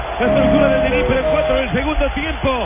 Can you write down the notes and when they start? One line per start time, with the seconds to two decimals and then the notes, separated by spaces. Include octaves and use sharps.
0.23 G#2 C#3 F3 D#5
0.90 F#3 B4
1.22 D#3 D#5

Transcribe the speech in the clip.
la estructura del Denis, pero en cuatro del segundo tiempo.